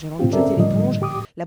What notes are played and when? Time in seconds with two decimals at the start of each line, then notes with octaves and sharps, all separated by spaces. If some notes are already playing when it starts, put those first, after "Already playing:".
0.19 A2 D3 C4 F4 G4
0.32 C4 C#4 A4 A#4 D5 E5
0.57 A2 D3 F3 G3 D#5
1.02 G4 D6 D#6